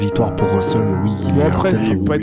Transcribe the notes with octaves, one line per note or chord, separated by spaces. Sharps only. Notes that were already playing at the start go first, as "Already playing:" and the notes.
Already playing: A#4
F#2 D#3
G#1 A#4
F#2 D#3
C2
C3 D#3
C2
C3 D#3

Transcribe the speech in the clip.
victoire pour Russell, oui. Il Bon, est après, c'est pas oui.